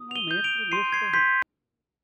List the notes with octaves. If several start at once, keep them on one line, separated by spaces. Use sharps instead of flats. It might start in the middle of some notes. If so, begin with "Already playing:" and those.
Already playing: D#6
F7
D#7 G7
G6
D7 F7
C6 C7 D#7
G#6 C7
C6 G6 B6